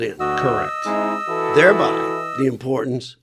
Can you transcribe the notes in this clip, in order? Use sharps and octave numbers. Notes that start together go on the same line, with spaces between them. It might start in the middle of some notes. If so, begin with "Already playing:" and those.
D2 F#4 D#5 E6
G#3 C4 D#4 E4
E3 E4 F#4 A4